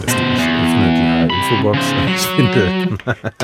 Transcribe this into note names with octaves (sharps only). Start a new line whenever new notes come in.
B2 C5
E2
C3 B5
C#3 C5
F#3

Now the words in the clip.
findest. Okay, ich öffne die H-Info-Box und ich finde...